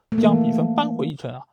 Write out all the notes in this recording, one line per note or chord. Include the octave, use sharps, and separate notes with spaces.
A3
A#3
E3